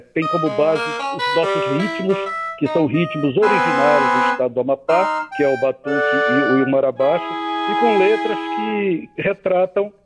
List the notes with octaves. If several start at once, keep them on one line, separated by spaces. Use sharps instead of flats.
D#5
G#3
A#3
C#4
B4
G3
E4
G3
E5
D#4
D#5
B3 C4 B4 G#5 C6 E6
D#4 C6 E6 F6
G5
A4 D5 F#5
E4 G#4 G#5